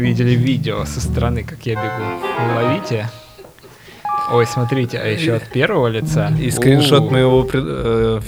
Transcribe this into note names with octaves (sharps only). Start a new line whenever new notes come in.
F3 G3
C3 D#3
D2
D#2 A#2 F#3
A4 C5 F#5
F2 F3 A3 C4 F4
B2 G#3 C4 G4
E3 G#3 E4 F4 G#4 A#4
D#3 E3 F#3 B3 C4
D#3 D#5
G#5 D6
D#3
B2
D#3
G4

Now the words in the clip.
видели видео со стороны, как я бегу? Ловите. Ой, смотрите, а еще от первого лица. И скриншот моего э,